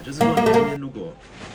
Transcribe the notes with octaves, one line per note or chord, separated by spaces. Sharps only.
A#3
A#3
A3
A#3